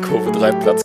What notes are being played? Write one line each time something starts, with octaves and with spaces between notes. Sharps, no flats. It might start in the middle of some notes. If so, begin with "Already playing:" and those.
Already playing: F#3
A4
A2 G#4
G4
A3 A4